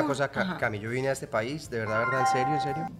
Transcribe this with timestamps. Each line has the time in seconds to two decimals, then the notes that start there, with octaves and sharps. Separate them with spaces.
1.86 C6
1.95 F6
2.03 C6
2.12 A#6
2.20 G5